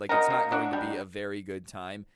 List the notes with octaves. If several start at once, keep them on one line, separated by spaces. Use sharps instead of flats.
D#4 F#4 A#4
A#3
D4 F#4
G3